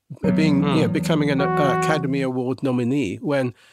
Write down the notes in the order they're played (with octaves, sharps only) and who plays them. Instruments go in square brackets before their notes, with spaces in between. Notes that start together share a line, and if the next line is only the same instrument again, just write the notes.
[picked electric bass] E3 B3 [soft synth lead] F#3
[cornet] F#4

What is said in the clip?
uh, being mm. you know hmm. becoming an uh, Academy Award nominee when